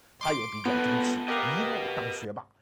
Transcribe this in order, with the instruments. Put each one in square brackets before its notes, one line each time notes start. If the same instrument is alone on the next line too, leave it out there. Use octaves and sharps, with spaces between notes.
[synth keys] C6 D6 D7
[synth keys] B3 [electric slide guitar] F4 A4 B4
[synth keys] G4 A#4 F5 [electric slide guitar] B4 D#5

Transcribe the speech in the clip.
他也比较争气，一路当学霸，